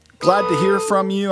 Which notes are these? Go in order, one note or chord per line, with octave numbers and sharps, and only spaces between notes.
A4 B4 D#6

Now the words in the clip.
glad to hear from you.